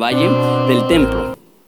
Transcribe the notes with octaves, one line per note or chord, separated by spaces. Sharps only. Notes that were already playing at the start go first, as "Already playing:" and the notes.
B2 C4 D4
A1 A#4